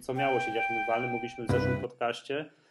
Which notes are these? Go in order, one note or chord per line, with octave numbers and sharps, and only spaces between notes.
G5
C2 G2 B4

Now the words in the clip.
co miało się dziać w walnym, mówiliśmy w zeszłym podcaście.